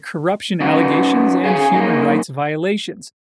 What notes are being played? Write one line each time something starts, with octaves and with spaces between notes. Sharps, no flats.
C#4 D#4 F#4 B4 F5
G#4 F5 G5 G#5
F#2 A#3 D#4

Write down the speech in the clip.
corruption allegations and human rights violations,